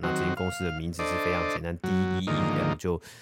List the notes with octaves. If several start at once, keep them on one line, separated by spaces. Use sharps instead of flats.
D#3 F#3 C4 F#4
F5
D4 A4 C5 D5 D#5
F#2 F#3
G#2 D3 D#3 F3 A#3 D#4